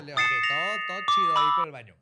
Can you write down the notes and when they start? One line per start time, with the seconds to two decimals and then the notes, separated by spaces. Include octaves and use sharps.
0.17 D#6 A6 C7 C#7 E7
0.43 A#6 F7
1.08 D6
1.36 B5 D6 E6